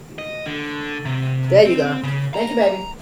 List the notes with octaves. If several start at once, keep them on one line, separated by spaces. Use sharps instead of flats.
D#5
D3
C3
C4
C#3
A#5